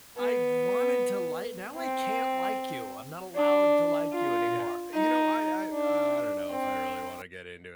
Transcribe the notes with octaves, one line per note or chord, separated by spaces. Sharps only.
B3
C4
D4
F4
D#4
D4
C4